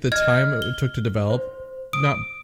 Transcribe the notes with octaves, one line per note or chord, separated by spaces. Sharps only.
D#5 F6 G#6
G7
C5
D#6 D7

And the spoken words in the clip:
the time it took to develop, not